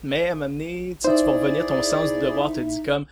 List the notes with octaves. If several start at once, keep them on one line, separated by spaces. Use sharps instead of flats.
D#4 E4 G#4 C5 D5 E5